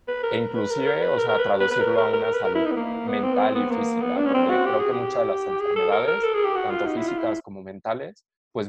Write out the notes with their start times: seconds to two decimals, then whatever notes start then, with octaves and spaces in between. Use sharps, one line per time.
0.08 B4
0.23 A#4
0.39 A#4
0.55 B4
0.71 A#4
0.87 A#4
1.03 B4
1.19 A#4
1.29 A#4
1.39 B4
1.60 B4
1.71 B4
1.81 A#4
1.98 A#4
2.13 A#4
2.24 A#4
2.34 B4
2.45 A#4
2.55 E4
2.66 D#4
2.71 B3
2.76 A#3
3.08 B3
3.23 C4
3.34 B3
3.39 C4
3.55 B3
3.71 A#3
4.02 B3
4.17 D4
4.26 C#4
4.34 C4
4.50 F#4
4.66 G4
4.79 G#4
4.92 G4
5.60 G#4
5.76 A4
5.92 A#4
6.08 A#4
6.24 A4
6.34 G#4
6.45 G4
6.55 F#4
6.71 F4
6.86 D#4
6.97 E4
7.08 F4
7.18 E4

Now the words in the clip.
e inclusive, o sea, traducirlo a una salud mental y física, porque creo que muchas de las enfermedades, tanto físicas como mentales, pues